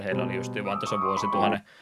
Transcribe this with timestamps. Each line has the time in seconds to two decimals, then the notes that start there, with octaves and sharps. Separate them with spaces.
0.11 B2 G3 C4
0.65 D#6
0.71 D6 E6
0.86 C#6 D#6
1.01 C6 D6
1.17 B5 C#6
1.32 F3 A3 C#4 F4 F5 G5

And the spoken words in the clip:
Heillä oli just vaan tuossa vuosituhannen